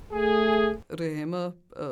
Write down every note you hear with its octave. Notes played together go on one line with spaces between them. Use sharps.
A3 G#4